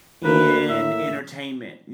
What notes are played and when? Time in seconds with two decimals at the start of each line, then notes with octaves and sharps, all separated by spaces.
0.24 D2 A#3 B4
0.70 A2 E5